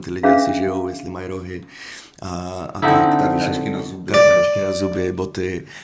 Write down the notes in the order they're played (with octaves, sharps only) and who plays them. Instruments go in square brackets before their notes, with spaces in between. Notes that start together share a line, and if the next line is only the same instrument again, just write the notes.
[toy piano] C#4 D4 G#4 B4 E5 F5
[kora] D3 C4 D#4 E4
[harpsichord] D5